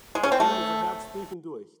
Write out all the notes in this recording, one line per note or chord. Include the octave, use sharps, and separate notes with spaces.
G#3
C#4
C4
A3